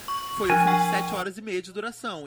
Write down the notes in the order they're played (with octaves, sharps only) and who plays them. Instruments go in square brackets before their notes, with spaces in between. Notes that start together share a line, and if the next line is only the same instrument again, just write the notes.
[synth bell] C#6
[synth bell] F3 D4 [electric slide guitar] G#5
[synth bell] F#5 G5 C#6